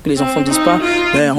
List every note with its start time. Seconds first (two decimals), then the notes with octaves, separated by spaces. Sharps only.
0.17 C4
0.49 D#4
0.82 F4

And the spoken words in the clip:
que les enfants ne disent pas, ben mm-hmm.